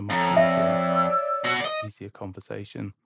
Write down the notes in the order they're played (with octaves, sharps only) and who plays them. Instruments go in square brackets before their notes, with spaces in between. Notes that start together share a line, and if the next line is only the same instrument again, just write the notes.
[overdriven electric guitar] F2 [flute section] A4 C#5 A#5
[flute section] C#5 D5 E6 [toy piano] E5
[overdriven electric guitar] B2 F#4
D5 D#5